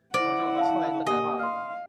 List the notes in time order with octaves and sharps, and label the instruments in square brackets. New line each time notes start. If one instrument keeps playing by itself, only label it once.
[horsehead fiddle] E4 F#5 [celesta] C5 A#6 [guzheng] D5
[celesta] F5 A5
[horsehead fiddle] A#3 [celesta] G4 G#5 [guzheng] D#5
[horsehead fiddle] F5 [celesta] C6 F6